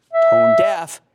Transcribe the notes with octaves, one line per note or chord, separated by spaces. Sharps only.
E5